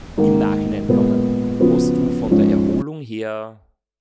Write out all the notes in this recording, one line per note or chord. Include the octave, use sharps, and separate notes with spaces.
G#2 D#3 A#3
A#2 G#3 B3
C#3 F3 B3 F#4
G#2 F3 G#3 C#4